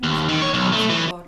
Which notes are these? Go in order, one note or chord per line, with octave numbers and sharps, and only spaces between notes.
D#2
D#3
C#5
B1
A3
E3